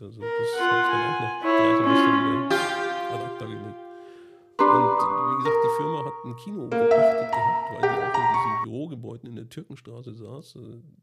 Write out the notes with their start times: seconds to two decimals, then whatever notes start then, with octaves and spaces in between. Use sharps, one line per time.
0.22 A#4
0.54 F4 F#5
0.91 G#5
1.43 E4 C#5
1.84 C#4 F4
2.50 F4 G4
4.59 D4 G4 B4 A#5 C6
4.98 C#6 D#6
5.45 A#4
6.71 A#3
6.91 E5
7.33 A#5
7.83 G4
8.14 A#5
8.34 C#6